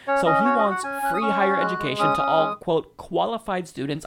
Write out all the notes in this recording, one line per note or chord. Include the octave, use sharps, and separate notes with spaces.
C#4 C#5
C#4 D#5
F#4 C#5
D#5
F#4
F#5
C#4 G#5
C#4 F#6
D#6
C#4 C#6
F#4
G#3 F#6
G#3
C#4 D#6
C#4
G#3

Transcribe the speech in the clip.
So he wants free higher education to all, quote, qualified students.